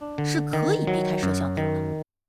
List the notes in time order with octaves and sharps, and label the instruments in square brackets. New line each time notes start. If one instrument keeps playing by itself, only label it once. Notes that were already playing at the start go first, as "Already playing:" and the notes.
Already playing: [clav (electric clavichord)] D4
D3
D#3
F#3
F#2
D#3